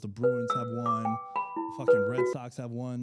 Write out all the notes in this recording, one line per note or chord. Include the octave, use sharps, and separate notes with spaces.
B4
E6
D6
G5
B5
E4
B4
F#4